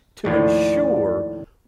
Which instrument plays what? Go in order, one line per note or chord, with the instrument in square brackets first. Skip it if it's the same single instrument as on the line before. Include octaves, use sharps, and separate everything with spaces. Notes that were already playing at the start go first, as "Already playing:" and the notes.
[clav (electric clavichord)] D#2 A2 F3 [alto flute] D5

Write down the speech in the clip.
to ensure